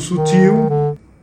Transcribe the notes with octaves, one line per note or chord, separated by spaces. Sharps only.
D#3
D3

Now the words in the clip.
sutil,